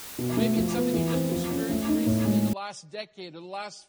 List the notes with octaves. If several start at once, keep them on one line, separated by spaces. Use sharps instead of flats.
B2
A3
F3
B3
E3
C4
F3
C#4
A3
D#4
A2
G#3